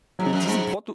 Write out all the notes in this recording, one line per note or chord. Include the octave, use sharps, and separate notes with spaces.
G#2 F#3
F#2
G#2